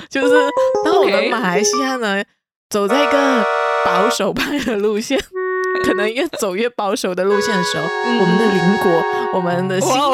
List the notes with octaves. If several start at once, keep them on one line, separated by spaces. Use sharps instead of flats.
B4
B5
C5
G#4
G4
C#5
A6
G#4
D6
A#4 D5 E5 F#5 C#6 D#6
F#4
G#4 B4 C#5
F#4 G5 A#5
C#3